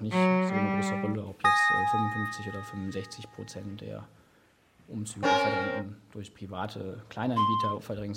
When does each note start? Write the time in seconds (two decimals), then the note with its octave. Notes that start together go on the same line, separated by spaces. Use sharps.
0.12 F#3
0.51 G3
1.44 G#5 D#6 A#6
5.23 C4 C#4 A#4
7.36 C6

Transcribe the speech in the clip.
nicht so eine große Rolle, ob jetzt 55 äh, oder 65 Prozent der Umzüge verdrängten durch private Kleinanbieter verdrängt